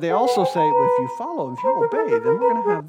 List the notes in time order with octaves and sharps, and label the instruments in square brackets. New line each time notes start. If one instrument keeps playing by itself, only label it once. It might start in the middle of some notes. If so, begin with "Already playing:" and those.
[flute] A4 [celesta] F#5
[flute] B4 [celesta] F#5
[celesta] G5
[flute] C5 [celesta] G#5
[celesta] A#5
[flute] B4 [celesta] A#5
[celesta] B5
[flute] C5 [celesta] A#5
[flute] A#4
G#4
A4
A#4
[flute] A#4 [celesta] B5
[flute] B4 [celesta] A#5
[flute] G#4